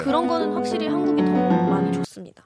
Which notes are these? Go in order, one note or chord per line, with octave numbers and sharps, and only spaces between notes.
B3
B3
G#3
B3
A3
D3
D3
F#3
B3
F3
C#3